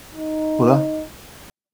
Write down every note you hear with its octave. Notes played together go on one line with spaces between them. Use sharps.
D#4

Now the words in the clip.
Oder?